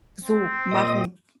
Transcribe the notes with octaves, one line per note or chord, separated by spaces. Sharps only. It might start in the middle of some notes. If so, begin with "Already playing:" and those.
C4
A#2 D#5 D#6